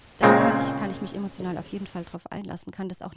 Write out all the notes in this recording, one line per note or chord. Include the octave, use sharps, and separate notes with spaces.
A#2 C#3 G#3 C4